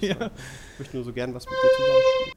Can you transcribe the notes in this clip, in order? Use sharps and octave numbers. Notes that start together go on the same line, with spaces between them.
C5